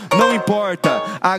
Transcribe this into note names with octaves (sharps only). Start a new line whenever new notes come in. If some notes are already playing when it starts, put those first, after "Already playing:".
A#4 C#5
C5
D#3 F#3
D#3 G#3 C#5